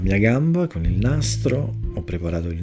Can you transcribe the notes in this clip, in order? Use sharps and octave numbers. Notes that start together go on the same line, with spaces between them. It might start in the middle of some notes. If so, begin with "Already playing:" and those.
D#4
A1
F4